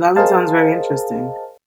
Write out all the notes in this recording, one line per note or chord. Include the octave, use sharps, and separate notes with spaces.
G#4 A#4 C5 D#5 F5 A5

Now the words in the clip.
That one sounds very interesting.